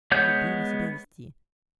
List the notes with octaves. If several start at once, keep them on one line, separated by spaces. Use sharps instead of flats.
G#3 B3 C#5 F#5 G6